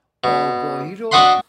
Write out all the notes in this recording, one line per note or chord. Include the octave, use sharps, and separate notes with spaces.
B2
D4 F#4 D#5 F#5 B5 C6